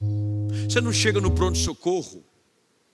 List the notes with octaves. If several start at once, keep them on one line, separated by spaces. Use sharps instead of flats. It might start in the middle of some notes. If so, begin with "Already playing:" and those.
Already playing: G#2
E2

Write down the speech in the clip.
Você não chega no pronto-socorro,